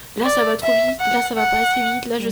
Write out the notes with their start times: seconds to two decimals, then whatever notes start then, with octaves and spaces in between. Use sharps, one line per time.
0.24 D5
0.62 E5
1.00 F#5
1.37 F#5